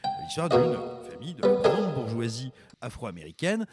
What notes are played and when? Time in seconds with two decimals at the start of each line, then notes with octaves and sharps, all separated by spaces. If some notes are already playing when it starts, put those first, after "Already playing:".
0.04 G5
0.51 B2 A#3 F#4 D#5
1.43 G3 B3
1.64 D4 G4 A4 A#4 D#5 G#5